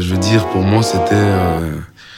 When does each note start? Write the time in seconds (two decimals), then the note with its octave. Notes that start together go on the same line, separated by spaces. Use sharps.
0.11 D#3 B3 C#4 E4
0.41 F3 A#3 F#4 G#4
0.69 G#2 F3 G3 A#3
1.08 C3 F3 A3 B3 F#4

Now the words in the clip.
je veux dire, pour moi, c'était. euh,